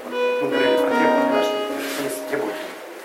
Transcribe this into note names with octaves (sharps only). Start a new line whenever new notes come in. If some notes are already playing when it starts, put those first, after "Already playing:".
Already playing: B3
B4
C#4 B4
D#4
C#4
B3 A#4
D#4
C#4
D#4 G#4
C#4